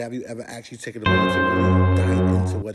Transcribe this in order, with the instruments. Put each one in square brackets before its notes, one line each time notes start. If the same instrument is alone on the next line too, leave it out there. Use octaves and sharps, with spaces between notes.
[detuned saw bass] F#2 [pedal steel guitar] C5